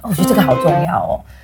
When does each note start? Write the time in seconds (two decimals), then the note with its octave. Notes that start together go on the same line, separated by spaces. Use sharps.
0.18 C4
0.35 B4
0.51 C5
0.68 F3